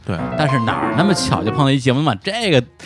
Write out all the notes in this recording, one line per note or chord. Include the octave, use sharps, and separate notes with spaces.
B1
E5
C6
C#2
A2
F3
C4
D#3
F#4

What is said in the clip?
对，但是哪儿那么巧就碰到一节目把这个